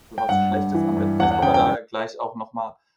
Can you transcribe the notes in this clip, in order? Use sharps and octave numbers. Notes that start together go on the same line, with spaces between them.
G5
G2 F#5
G2
E3
G2
E2 F#5
F#5
C#3 G5
G5